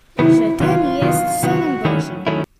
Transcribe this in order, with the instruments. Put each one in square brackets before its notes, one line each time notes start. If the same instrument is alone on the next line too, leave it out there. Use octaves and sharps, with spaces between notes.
[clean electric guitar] C3 D#3 F#3 B3 [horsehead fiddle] E4
[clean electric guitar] C3 D#3 F#3 B3 [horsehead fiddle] F4
[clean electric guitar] C3 D#3 F#3 B3 [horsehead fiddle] F4
[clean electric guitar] C3 D#3 F#3 B3 [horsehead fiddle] F#4
[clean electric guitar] D#3 F#3 A3 C#4 E4
D#3 F#3 A3 C#4 E4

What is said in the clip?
że ten jest synem Bożym.